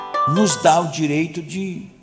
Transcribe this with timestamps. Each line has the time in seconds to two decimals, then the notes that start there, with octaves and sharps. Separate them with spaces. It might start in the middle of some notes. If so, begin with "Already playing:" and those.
Already playing: D3 G3 B3
0.14 D5
0.36 C5
0.50 B4
0.65 A4